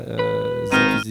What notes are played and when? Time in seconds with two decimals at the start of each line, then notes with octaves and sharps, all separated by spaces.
0.19 B4
0.72 G#1 D#3 D#4 F6 D#7